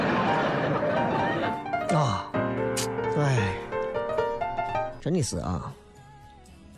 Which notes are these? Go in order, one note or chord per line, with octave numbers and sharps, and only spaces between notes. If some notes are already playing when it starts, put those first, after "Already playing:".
Already playing: D2 D3 G3 A#3
A5 C6
G5 A#5
G5 A#5
A5
G5 A#5
F5 A5
G5
F5
D#5
D5 F5
C2 A#2 G3 C4 C5 D#5
A4 C5
A4
A#4
A4
A#4
A4 C5
A#4 D5
D#5
A#4 D5
F5 A5
F5 A5
A5
D#5 G5